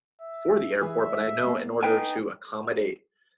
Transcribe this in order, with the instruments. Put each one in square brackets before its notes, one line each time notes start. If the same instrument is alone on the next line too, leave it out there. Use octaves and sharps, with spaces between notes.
[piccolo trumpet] E5
[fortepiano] E3 G#4 B4 [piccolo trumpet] E5
[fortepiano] A#3 B3
[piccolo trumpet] D#4 [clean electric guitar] B4 G5 G#5